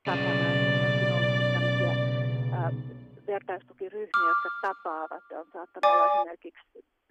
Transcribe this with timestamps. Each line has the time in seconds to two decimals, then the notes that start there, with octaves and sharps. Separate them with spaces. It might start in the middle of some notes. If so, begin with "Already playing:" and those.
0.07 B1 C#3 D5
4.14 D6 F6
5.83 D5 G#5 D6